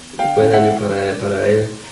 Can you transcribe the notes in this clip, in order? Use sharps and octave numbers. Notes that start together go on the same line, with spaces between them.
D3 F5 G5
C#4
E5 F#5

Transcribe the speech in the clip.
buen año para, para él